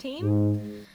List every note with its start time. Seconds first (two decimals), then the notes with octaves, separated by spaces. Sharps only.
0.21 G#2